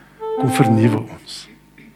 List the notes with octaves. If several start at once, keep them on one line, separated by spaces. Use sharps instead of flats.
A4
C4
C3
D4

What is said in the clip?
kom vernuwe ons.